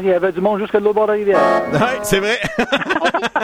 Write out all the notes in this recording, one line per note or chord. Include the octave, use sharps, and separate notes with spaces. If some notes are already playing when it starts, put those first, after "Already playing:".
F3 A3 C#4 F#4 C#5 D#5
E2
G#3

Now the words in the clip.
Il y avait du monde jusqu'à l'autre bord de la rivière. Ouais, c'est vrai.